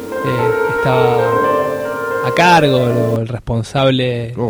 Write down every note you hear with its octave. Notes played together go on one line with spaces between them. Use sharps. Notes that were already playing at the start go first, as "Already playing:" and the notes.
Already playing: G2 E3 A3 C4 A#4
C5
A#4
A4
A#4
A#4
A#4
A4
A#4
C5
G2 D3 A3 C4 C5
D5
D5
A#4
A#4
C5
D5
D5
E5
F2 D3 A3 C4 D5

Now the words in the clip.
eh, estaba a cargo, o el responsable oh.